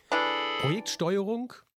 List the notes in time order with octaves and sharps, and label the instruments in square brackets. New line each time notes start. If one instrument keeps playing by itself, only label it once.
[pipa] E3 D4 [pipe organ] G#4 A4 B5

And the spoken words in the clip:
Projektsteuerung